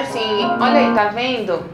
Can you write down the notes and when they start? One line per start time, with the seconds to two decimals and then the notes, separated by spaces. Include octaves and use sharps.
0.10 G#3 G5 B5
0.38 A#2 C4 F4
0.65 D#3 D4 F4
0.77 C#5 G5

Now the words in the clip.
assim: Olha aí, tá vendo?